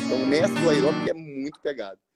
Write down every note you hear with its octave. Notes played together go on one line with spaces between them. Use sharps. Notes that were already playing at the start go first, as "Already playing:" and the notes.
Already playing: A#2 C#4
D#4
G3
A#2
D#3 D4
F#3
D#3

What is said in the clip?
Então, nessas, o aeróbico é muito pegado.